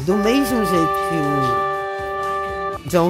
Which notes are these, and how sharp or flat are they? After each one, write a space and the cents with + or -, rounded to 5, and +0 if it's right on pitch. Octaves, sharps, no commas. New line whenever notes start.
G4 +0 D5 +0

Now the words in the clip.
do mesmo jeito que o John